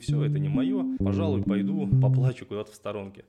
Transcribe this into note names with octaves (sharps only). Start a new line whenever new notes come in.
D3
C4
G2
G3 D4
C3